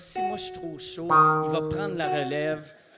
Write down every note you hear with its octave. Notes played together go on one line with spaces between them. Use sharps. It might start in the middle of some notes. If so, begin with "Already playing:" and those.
F#4
D#3
F#4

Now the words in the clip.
Si moi, je suis trop chaud, il va prendre la relève.